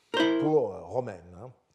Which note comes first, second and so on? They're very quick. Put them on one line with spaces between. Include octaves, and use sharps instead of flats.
A#4 C5 E4